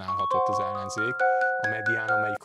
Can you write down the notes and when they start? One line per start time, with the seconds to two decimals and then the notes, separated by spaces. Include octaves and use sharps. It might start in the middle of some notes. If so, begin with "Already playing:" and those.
0.08 C#6
0.19 C#6
0.31 C5 F#5 C6
0.53 C#6
0.75 D#6
0.98 F6
1.20 C5 F#5 F#6
1.41 F#6
1.64 G#6
1.86 F#6
2.08 C5 F#5 F6